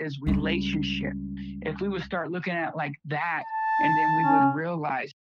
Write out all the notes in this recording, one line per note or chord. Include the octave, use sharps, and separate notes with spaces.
C#2 G3
A5
C#4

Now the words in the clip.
as relationship, if we would start looking at like that, and then we would realize